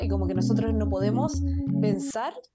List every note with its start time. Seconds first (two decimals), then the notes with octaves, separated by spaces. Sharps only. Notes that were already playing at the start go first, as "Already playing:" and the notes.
0.01 E2 C#4
0.35 B2 G#3 B3
0.67 E2
1.00 B2 G#3 B3
1.12 E4
1.23 D4
1.33 E2 C#4
1.67 C#3 F#3 A3